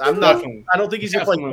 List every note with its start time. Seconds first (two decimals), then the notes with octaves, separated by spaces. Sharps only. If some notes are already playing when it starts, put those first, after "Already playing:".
0.05 A4
0.15 G#4
0.26 F4